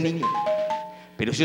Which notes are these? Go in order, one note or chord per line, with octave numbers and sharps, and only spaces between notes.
C6
G#5
D#5
D#5
A5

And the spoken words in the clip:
niño. Pero si